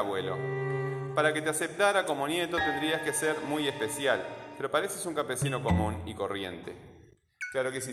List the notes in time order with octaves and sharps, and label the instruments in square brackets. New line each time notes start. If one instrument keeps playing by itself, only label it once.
[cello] C#3 G4
[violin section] D4 A#5 D#6 [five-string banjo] D#4 G4 [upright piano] G#6 A#6
[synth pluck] C#3 E7
F2 F3 A5 B6
F#6 C#7